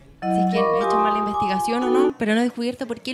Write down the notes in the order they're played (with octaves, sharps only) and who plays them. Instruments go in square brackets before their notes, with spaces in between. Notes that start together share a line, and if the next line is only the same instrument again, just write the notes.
[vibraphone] F#3 E4 D#5 F#5
A#4 D#5 F5 B5 C#6 D6
F4 G4 G#5 C6 D#6
G#5 D6
B3 D#4 F#4 A4 G5 A5